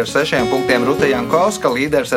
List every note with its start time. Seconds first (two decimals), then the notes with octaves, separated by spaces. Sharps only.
0.08 C#4
0.39 F#4
0.69 C#4
0.99 G#3
1.30 F#4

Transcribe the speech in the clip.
ar sešiem punktiem Ruta Jankovska, līderis